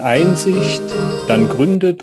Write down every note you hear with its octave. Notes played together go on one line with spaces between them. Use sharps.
C3 D#3 G#3 C4 D#4 A#4
C3 D#3 G#3 C4 D#4
D#2 C#3 G3 A#3 A#4
G#4
A#4
C5
D#2 C#3 G3 A#3